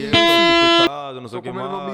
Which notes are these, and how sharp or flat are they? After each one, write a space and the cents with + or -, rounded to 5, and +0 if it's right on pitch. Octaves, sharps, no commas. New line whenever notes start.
E4 +45